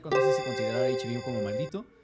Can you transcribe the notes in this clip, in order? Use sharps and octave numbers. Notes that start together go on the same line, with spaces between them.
G4 C5